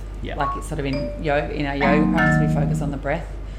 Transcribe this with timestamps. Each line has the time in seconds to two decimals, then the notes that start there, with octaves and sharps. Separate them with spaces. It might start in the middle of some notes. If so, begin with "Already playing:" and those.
0.40 C#6
0.93 D5
1.81 F#3 G#3 A#3 C4 D#4
2.18 D2 D#3 A#3 F#5 E6 A6